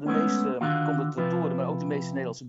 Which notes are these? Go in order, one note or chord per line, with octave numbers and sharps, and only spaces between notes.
G#3 A3 B3 C#4
D3 D#3 F4 F#4 F5
C3 F3 E4 F4 B4